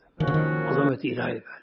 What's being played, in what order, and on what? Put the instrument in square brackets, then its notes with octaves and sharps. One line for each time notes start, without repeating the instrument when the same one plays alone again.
[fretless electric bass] D#3 [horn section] F3 A#3 C#4 F#4
[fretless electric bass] C#3
D#3